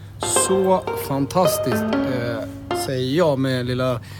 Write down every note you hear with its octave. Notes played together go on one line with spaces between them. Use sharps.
F3
C5
A#4
D#5
A3
C#4
F4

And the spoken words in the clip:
så fantastiskt, eh, säger jag med lilla